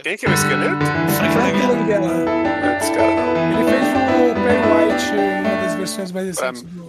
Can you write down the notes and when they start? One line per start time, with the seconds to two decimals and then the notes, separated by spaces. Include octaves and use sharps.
0.26 D3 G3
0.81 D3
0.95 E3
1.08 D3 G3
1.21 E3 A3
1.35 G3 B3
1.54 G3 B3
1.72 E3
1.90 E3
2.08 B3 E4
2.27 E4 A4
2.44 D4 G4
2.62 D4 G4
2.81 E4 A4
2.99 E4 A4
3.17 B3 E4
3.35 E3
3.54 B3 E4
3.67 A3 D4
3.81 D4 G4
3.95 D4 G4
4.08 B3 E4
4.35 G3 B3
4.49 A3 D4
4.63 B3 E4
4.90 D4 G4
5.17 D4 G4
5.45 A3 D4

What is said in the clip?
Quem que é o esqueleto? Frank, Frank Langella. Langella. Não é desse cara, não. Ele fez o Perry White numa das versões mais Pra- recentes do...